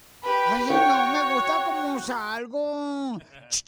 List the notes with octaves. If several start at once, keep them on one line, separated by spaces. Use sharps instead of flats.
G4 B4 B5
F#4 C#5 G5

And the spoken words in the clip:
Ay, no me gusta como salgo.